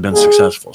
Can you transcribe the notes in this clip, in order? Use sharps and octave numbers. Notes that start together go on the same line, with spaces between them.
D#3 G3 A#3 G#4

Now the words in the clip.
been successful.